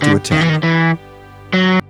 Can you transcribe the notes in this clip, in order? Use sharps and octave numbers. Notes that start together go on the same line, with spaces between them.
D3
D#3
E3
D#3
E3
F#3